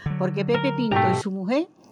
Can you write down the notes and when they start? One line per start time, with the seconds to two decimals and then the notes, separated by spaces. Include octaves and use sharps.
0.06 D3 F#3
0.54 A#4
0.91 G#2 B2 A3 G4 A#5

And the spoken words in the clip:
porque Pepe Pinto y su mujer,